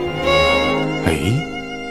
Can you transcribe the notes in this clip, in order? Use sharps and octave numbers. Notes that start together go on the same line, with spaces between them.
C#5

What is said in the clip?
哎。